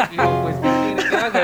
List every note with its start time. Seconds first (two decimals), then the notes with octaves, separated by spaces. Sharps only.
0.18 F2 C3 F#3 F4 G#4
0.62 C4 D#4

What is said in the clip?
así. Digo, pues, ¿qué quiere que haga?